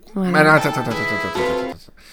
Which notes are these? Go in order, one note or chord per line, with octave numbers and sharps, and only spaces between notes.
D#4 A4 G5 A5
E4 G#4 B4 E5
C4 F4 F#4 A4 B4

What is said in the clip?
ouais. Mais alors, attends, attends, attends, attends, attends, attends, attends.